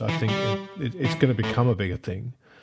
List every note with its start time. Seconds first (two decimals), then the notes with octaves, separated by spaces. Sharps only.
0.09 E3
0.28 G3
1.05 E3
1.44 A2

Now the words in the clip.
I think it, it it's going to become a bigger thing